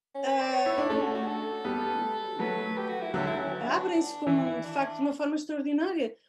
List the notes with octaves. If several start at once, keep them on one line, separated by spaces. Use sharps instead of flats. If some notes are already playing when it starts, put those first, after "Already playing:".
C#4
B4
D5
C#5
E4
D4
A3 C#4 A4
F#4
F#4
A4
G3 B3
F#3 A3 B4
G4
F#4
E4
D3 F#3 G4
E4
C#4
B3
C#4
D4
E3 E4
E4
D4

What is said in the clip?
Uh, abrem-se como, de facto, de uma forma extraordinária.